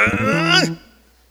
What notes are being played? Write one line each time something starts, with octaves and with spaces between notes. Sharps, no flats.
G#2
G2
A2
A3
E3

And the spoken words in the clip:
uh,